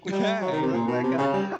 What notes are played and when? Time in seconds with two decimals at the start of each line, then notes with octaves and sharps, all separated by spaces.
0.11 G3
0.42 F#3
0.52 D#3
0.62 C3
0.73 A#2
0.88 B2
1.03 C3
1.18 C#3
1.33 G3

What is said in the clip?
continua É, então. né, cara?